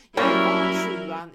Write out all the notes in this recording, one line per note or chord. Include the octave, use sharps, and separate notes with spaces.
F#3 G3 A#3 C#4 E4 A#4 C#5